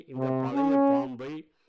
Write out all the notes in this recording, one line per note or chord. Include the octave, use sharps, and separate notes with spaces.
C3
C#4